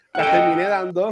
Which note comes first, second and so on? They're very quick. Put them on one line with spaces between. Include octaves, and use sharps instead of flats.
F#5 A4 G5 D#5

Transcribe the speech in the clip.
las terminé dando,